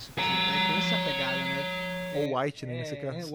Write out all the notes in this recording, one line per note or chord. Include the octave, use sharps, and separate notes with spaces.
C#5 A#5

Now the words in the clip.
Super Sentai, tem essa pegada, né? Ou White, né, é, nesse caso.